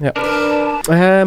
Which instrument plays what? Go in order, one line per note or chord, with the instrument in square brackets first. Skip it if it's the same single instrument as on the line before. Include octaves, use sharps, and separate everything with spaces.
[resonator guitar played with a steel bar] D4 B4 [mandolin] A#4 [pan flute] A5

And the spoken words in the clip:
Ja. Eh,